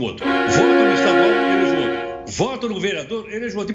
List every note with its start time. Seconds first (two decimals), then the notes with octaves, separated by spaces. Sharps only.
0.21 C#4 F4 F#4 A#4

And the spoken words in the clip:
outro, voto no estadual, elejo outro, voto no vereador, elejo outro.